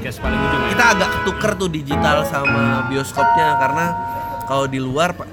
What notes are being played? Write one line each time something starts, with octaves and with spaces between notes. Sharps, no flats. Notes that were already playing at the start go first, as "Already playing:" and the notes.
D2 G#3 E4 B4
E2 A2
C#5
A#2 F6 D#7
A5
F5 A#5 F6 F#6